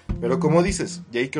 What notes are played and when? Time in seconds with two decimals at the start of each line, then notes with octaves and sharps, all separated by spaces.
0.09 F3
0.68 F3